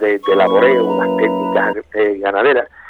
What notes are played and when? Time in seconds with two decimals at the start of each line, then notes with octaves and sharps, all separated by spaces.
0.23 F#3 A#3 C#4 E4 B4 C#6
0.45 C#6
0.68 B5
0.88 A#5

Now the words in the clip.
de, laboreo, unas técnicas eh, ganaderas,